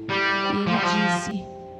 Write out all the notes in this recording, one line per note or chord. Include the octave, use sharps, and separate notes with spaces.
G3
F3
G3
F3